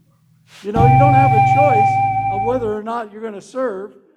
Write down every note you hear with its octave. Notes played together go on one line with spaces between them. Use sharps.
A1 C3 G5